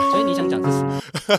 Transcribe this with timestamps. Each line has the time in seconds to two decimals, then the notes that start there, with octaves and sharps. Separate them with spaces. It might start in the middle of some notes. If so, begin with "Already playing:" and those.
Already playing: C#4 C#5 C#6
0.13 C#4
0.40 F#3
0.64 C#3